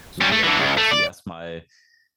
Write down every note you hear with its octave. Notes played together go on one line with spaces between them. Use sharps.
G3 C#4
A3
D3 E3
C#2
A3
D5